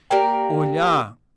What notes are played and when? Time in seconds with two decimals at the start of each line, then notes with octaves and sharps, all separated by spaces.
0.10 A#3 G4 A#4 D5 G5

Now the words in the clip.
olhar